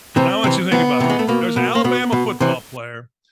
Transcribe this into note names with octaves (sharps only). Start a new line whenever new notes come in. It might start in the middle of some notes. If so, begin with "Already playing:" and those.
C3 E3 C4
C3 E3
C3 E3 B3
C3 E3
G#3
A3
B2 A#3
B2
A#3
B2 B3
B2
C3 E3